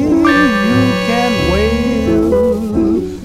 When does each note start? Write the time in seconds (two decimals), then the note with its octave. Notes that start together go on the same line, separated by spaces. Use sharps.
0.25 B4 C#5 D6 G6 A6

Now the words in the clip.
you can wail,